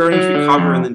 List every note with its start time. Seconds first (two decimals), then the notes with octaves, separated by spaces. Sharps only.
0.12 F#3
0.35 D3
0.58 F2